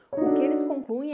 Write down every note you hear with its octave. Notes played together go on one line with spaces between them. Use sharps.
D4 D#4 F#4 A4 C#5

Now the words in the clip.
o que eles concluem